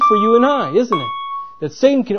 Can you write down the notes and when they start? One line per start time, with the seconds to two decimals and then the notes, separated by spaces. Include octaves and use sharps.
0.01 D6
0.92 C#6